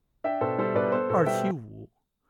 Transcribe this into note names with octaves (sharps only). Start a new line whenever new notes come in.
D4 E5 G5
B2 A4 C5
G3 A4 C5
B2 B4 D5
B3 A4 C5
B2 A4
G3 E5 G5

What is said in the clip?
二七五，